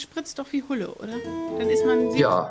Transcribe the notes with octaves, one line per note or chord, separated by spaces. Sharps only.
A#4
E4
F2
A4
E4
B4
A4